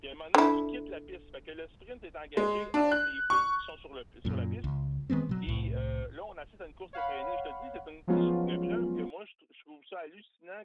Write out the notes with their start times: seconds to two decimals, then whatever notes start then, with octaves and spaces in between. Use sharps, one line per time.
0.35 D3 E4
2.37 G#3
2.74 D4
2.92 F#6
3.30 C#6
4.25 F#2 A#2
4.64 C#2
5.10 D#3 G#3 B3 C4
5.29 B2 F#3
5.47 C2 A2
6.93 C#5 F5 F#5 B5
8.07 F3 F#3 G#3 B3 C#4 F4